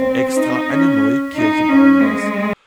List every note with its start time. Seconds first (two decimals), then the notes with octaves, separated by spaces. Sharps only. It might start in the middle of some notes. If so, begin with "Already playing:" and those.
Already playing: C4
0.37 D#4
0.70 C#4
1.35 D#4
1.69 C#4
2.02 G#3